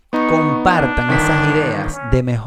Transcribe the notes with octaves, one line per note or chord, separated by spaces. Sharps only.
B3 D#4 C#6
D4
G1 D#3 B6
C#4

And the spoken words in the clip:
compartan esas ideas de,